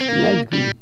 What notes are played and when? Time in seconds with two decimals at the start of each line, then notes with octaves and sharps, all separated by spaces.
0.01 C4
0.08 A#3
0.53 G3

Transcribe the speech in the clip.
médicos